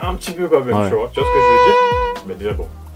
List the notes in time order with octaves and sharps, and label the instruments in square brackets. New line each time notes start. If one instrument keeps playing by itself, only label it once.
[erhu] B4